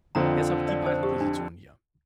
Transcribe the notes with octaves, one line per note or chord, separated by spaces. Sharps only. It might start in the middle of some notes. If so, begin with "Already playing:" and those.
F2 D3 F3 C4 A#5
D5
C5
G4
D4